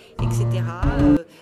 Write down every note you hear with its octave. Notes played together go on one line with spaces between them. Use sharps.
A#2
C#3
D3